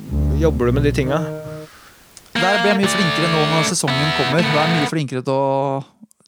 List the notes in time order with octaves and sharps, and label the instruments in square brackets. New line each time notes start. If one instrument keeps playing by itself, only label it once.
[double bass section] D2
B1
D#3
[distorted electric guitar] A#3
A3 D5
B3 E5
A3 B3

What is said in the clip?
jobber du med de tinga? Der blir jeg mye flinkere nå når sesongen kommer. Da er jeg mye flinkere til å